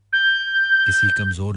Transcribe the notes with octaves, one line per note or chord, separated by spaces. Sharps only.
G6